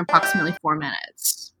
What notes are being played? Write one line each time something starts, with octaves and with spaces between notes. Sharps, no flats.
D4
G3
G4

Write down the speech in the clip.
approximately four minutes?